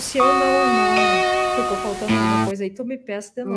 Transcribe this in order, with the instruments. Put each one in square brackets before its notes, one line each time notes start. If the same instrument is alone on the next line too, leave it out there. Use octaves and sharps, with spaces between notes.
[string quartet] F#4 [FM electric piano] C#6 D#6
[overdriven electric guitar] D#5
A2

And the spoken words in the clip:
Se eu não não ficou faltando alguma coisa aí, tu me peça de novo.